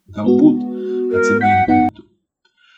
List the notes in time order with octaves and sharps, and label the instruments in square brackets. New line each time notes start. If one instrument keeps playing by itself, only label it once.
[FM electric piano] G#3 B3 F#4
[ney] A#4
[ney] F#5 [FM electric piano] G6 B6
[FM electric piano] B3 D#4 [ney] F#5